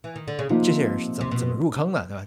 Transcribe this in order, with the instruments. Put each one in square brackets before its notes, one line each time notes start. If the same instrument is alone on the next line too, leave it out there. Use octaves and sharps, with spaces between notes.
[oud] E3
D#3
D3
C#3
[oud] C3 [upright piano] F3 A#3 D#4
[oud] C3
B2